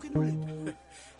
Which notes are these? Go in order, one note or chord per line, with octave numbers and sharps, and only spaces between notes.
D#3